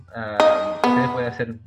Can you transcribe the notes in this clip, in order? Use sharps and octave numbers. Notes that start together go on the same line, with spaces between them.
D#4
B3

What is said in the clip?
ah, ustedes pueden hacer